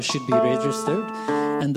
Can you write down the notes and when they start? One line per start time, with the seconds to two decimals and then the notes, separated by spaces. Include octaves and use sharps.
0.09 C#6
0.32 A3
0.87 A5
1.28 D3